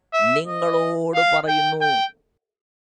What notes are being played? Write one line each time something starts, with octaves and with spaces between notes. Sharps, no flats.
E5
D#5
F5
G5
G5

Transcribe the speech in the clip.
നിങ്ങളോട് പറയുന്നു.